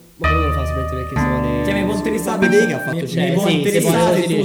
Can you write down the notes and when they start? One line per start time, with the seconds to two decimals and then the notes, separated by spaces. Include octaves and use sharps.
0.24 D#2 D5 D#5
1.16 D2 D3 B3
2.42 A#3 G5